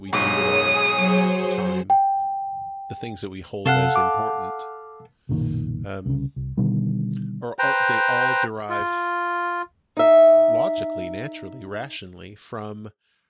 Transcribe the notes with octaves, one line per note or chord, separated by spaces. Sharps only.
B1 G#2 G#4 C#5 C#6 D#6
F#3 C5
G5
C3 A4 F5 F#5
D6
F#1 B1 A#2 D#3
C2 C#3
C2
B2 D3 D#3 G3
B4 C5 G5 A#5
F4
D#4 E5